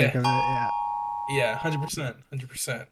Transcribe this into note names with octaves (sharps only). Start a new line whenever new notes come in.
G#5 A#5 C#6